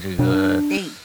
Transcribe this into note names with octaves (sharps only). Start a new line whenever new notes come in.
B2 D4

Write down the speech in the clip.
这个